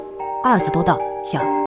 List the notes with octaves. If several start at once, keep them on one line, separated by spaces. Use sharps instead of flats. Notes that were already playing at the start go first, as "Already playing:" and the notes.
Already playing: D#4 G4 A#4 D5 G#5
G5 A#5
D#4 G4 A#4 D5 G5
G#5
D4 G4 D5 G5 A#5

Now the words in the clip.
二子都道：“想，